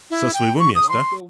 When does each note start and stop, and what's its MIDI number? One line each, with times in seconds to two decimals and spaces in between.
0.10 0.31 64
0.33 0.53 79
0.59 0.70 85
0.75 0.89 87
0.89 1.13 84